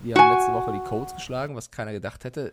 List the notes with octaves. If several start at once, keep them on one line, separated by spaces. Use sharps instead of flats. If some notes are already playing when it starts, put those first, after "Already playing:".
F#4 G#5